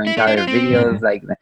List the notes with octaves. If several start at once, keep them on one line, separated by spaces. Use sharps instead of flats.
E4
A3
D4
F4
C4